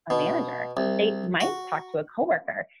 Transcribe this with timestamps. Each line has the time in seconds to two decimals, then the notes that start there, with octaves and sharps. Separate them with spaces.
0.10 B2
0.77 C2
1.40 F#4